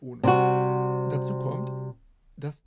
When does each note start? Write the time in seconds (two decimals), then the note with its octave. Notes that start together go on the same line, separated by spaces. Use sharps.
0.23 C3 G3 F#4